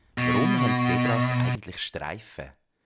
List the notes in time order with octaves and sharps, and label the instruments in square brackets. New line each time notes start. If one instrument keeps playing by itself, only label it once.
[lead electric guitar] B2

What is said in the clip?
Warum haben Zebras eigentlich Streifen?